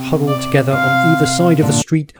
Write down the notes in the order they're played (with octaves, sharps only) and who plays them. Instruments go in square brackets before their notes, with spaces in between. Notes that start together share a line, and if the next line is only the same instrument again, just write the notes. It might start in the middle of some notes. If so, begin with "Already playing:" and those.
Already playing: [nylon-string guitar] C3
[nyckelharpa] D5
[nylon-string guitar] C3 [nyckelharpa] F5
[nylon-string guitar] A#2 D3